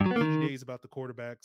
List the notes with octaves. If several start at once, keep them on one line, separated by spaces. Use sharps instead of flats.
G2
F#3
B3
A#3
D#3